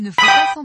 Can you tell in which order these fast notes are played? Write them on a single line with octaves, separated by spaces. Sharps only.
B5 D#6 G5